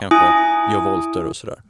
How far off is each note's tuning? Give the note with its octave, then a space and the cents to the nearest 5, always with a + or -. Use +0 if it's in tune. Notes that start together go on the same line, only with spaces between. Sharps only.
E4 +0 G#5 +0 D#6 +0